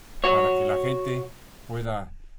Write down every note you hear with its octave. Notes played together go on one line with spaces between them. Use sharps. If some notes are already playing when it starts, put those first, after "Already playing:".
F#4 C#5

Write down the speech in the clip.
para que la gente pueda